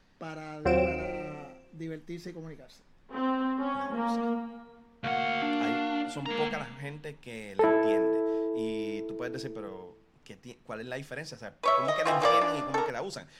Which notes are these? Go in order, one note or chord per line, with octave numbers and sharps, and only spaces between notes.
D#2 F#3 C4 F4 D7 E7
C4
C#4
A#3
D2 A#3 F#4 F5 F#5
D4
G#3 A#3 A#5
E4 A4
B4 C#5 E5
D#5
E3 C4 F4
E3 A#3 D5
D4
A4 A#4